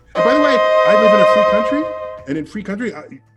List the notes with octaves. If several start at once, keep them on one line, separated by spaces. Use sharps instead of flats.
C5 D#5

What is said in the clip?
And by the way, I live in a free country, and in free country, I,